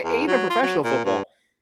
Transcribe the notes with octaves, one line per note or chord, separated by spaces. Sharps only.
E2
F#3
F4
F#3
A#2
G2